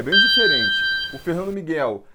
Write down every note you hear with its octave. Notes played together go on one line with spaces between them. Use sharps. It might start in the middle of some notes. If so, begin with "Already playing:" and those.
G6